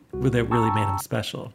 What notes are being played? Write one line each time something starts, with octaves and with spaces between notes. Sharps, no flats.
C2 F#4
G5 A5 A#5 C#6 D#6 E6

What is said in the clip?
that really made him special.